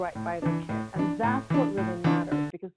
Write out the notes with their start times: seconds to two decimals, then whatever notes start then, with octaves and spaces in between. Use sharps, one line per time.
0.15 A2
0.42 E3 D4
0.69 A2
0.96 E3 D4
1.23 A2
1.50 E3 D4
1.77 A2
2.04 E3 D4
2.32 D3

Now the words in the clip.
right by their kid. And that's what really matters because